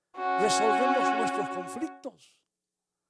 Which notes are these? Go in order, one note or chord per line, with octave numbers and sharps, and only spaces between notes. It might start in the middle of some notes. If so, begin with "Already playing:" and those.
C#4 F#4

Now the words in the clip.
resolvemos nuestros conflictos.